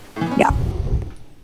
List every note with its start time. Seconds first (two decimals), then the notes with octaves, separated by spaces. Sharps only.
0.16 A2
0.21 E3
0.26 B3
0.31 C#4